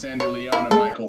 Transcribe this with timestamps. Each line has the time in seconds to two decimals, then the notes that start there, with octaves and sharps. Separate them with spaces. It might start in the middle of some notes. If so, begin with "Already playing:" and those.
0.20 C#5
0.52 A#3 E4
0.71 G#3 A4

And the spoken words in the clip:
Sandy Leon, and Michael